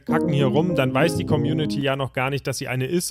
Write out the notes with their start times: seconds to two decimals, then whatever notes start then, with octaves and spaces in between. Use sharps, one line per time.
0.08 A#3 D#4 A#4
0.23 F3
0.38 G#3 F4
0.54 D#3
0.69 C4 D#4 C5
0.84 C3
0.99 D#3 C4 G#4
1.15 C2
1.29 A#2 A#3 F4 A#4
1.46 C3
1.61 G#3 D#4